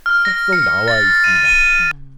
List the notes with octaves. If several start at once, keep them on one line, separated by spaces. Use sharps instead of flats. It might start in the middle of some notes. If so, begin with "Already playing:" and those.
F6
A#6
C#7
A6
D#7
D#7